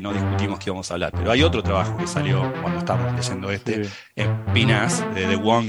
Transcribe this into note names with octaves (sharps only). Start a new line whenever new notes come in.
G2
F2
F2
F2
A2
F3
D3
C3
C3
E3
F3
B2
A2
G2
C3
B2
F3
B3
A3
A3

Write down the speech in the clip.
no discutimos que íbamos a hablar. Pero hay otro trabajo que salió cuando estábamos leyendo este, sí. en Pinas, de, de Wong